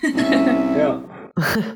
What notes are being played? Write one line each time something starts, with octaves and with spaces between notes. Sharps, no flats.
C2 C#4 E5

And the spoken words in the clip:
Ja.